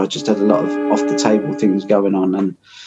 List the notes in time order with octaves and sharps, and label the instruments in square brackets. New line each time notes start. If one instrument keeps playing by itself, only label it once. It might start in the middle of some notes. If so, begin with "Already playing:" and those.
[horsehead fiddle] D4 G#4